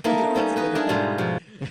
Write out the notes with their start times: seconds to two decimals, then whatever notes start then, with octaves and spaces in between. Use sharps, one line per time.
0.04 A#3 D#4 E4 A4 E5
0.35 G3 B3 C#4 D#4
0.56 B3 B4 D#5
0.75 D4 E4 G#4 A#4 D5 G5
0.89 G#2 B2 G3 G#3 D#4 F4
1.18 B2 F3